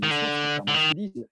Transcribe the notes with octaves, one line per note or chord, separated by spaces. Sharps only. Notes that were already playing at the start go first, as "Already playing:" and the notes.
D#3
D3
D3
D#3